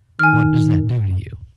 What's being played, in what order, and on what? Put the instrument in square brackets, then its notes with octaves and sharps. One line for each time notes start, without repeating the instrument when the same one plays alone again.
[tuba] D#3 [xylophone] G#5 F6